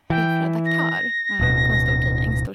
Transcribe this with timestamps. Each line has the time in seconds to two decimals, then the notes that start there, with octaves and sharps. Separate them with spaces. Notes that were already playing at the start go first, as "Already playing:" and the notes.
0.10 E3 G5
0.66 A#6
1.40 D1 B2